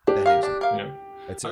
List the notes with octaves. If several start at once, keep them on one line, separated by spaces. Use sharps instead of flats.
D4 G4
A#4 F5
D4
A#4 F5